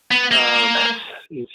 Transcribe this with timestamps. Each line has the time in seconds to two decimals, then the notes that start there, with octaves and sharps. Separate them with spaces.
0.11 B3
0.31 A#3